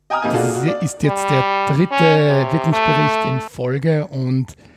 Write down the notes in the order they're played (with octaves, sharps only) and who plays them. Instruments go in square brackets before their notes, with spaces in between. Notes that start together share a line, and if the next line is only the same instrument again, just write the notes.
[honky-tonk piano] D#5 G5 G#5 A#5 D#6 F6
F2 C3 A#3 D#4 G#5
A#3 D4 F4 F#4 G#4 A4
F#4
D5
[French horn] G3
C#4
C3
A3